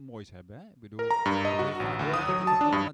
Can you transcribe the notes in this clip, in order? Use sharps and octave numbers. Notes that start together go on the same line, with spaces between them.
A#4
A#5
G2
D#5
F#4
A1
D2
D#6
F#3
A5
D4
G2